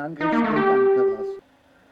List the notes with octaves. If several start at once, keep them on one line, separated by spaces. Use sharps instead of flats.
D#4
A#3
A3
G4